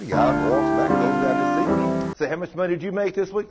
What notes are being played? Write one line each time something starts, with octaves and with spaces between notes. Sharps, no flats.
D2 D3 A3 D4 F4
E4 G4
D3 G3 C4 D4 F4
F2 E3 G3 C4 E4